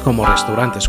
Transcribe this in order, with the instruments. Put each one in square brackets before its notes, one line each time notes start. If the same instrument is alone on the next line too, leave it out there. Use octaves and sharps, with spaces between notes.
[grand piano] G5 G#5 B5 D6 E6 F6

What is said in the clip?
como restaurantes